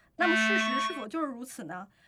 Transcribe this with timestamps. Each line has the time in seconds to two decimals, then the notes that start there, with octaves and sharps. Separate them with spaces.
0.20 A3
0.60 C#6